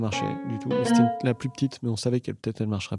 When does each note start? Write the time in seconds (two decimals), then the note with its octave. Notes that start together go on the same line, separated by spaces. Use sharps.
0.12 C#4
0.71 B3
0.85 A#3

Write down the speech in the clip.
marché du tout, mais c'était la plus petite, mais on savait qu'elle peut-être elle marcherait